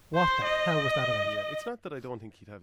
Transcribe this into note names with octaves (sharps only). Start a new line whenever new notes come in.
C5
D#5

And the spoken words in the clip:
"What the hell was that about?" Yeah, it's not that I don't think he'd have